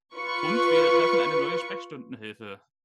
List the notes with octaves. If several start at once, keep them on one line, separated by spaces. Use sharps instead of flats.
F4 B4 C#6